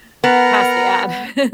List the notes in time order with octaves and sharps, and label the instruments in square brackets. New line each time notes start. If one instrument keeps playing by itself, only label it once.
[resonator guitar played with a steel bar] B3 [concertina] A#4 F#5 A#5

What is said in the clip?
Past the ad.